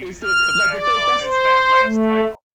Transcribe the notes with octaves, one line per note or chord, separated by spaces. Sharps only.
F6
D5
C5
A3